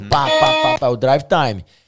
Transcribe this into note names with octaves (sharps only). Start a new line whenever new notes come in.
D#4